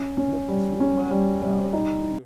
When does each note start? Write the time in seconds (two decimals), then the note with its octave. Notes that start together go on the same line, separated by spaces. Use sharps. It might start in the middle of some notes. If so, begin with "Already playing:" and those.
Already playing: C#4
0.17 C#4
0.48 G3
0.80 C#4
1.11 G3
1.42 G3
1.73 D#4